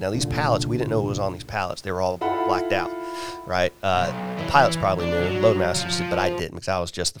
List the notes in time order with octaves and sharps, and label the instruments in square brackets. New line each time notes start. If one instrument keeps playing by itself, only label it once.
[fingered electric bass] C2 A#2 D3
[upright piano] E4 F4 A4 F#5 B5
[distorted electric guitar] B1
E3
D4
F#3
F3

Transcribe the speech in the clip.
Now, these pallets, we didn't know what was on these pallets. They were all blacked out, right? Uh, the pilots probably knew, loadmasters did, but I didn't because I was just the